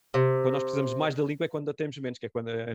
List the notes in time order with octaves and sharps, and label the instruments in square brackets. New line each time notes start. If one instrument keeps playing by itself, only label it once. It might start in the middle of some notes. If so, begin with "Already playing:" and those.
[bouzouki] C3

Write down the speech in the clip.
quando nós precisamos mais da língua é quando a temos menos, que é quando é